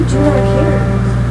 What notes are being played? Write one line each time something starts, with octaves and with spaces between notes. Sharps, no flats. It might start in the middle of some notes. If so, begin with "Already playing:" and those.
G3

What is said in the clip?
do not care.